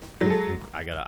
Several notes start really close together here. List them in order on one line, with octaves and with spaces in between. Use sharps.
F#3 G#3 A4